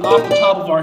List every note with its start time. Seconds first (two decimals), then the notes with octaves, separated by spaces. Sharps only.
0.04 D#5
0.11 A#4
0.17 D#4
0.24 G4
0.31 D5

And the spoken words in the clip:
off the top of our